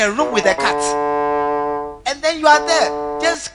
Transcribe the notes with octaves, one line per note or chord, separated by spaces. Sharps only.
B2
D3
E3
C#3
D3
D3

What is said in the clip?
a room with a cat. And then you are there, just